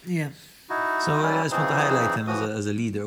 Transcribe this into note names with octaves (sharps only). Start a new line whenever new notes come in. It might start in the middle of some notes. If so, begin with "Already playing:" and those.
D#4 E4 F#4
D#3 E3 F#3 G3 C#4 E4
C#3 E3 F3 C4 D#4 G#4
A2 E3 F3 F#4 D#6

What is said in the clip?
Yeah. So I just want to highlight him as a, as a leader.